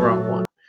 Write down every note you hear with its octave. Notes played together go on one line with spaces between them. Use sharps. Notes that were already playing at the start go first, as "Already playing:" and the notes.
Already playing: A#2 F#3 A3 F#4 A4